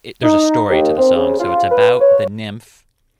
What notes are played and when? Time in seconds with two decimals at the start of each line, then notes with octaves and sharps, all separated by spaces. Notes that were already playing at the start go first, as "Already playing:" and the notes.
0.24 D#4
0.70 D#2
0.98 C4
1.16 C#3
1.40 F4
1.72 B4
2.01 C#5